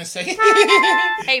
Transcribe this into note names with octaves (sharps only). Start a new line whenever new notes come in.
A4
C6
A5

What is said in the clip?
to say, Hey,